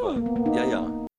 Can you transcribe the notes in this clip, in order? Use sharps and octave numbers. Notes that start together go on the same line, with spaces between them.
A#3
B3
A#3
D#4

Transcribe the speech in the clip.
Aber, ja, ja.